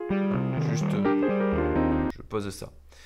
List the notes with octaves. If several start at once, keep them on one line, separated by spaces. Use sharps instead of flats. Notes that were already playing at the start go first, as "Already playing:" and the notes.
Already playing: F4 G#4
G3
C3
D#3
G3
D4 G4 A#4
G#4 C5
G3
G4 A#4
D#2
D4 F4
D#2 C4 D#4
D#4